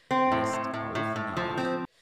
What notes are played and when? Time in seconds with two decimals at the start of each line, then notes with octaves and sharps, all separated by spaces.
0.11 C4
0.32 A2
0.53 A2
0.74 A2
0.95 A2
1.16 A2
1.37 F3
1.57 C4